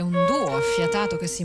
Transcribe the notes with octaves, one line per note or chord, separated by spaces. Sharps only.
C#5
A#4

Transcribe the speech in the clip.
un duo affiatato che si